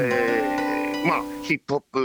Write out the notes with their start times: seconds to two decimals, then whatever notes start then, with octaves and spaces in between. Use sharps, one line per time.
0.11 C4
0.28 D4
0.58 B4
0.94 B5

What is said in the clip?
えーまあ、ヒップホッ